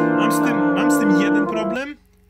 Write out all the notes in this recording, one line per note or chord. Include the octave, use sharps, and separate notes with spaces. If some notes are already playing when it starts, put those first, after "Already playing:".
Already playing: E3 A#3 D4 F4 C5
F4
E4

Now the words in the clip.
Mam, z Tak. tym, mam z tym jeden problem